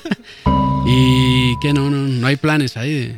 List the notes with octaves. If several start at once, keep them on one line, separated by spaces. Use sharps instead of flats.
C#2 G3 C4 B5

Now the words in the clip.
Y que no, no, no hay planes ahí de...